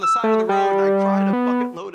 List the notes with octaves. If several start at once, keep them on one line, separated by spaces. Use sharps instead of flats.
E6
A3
G3
B3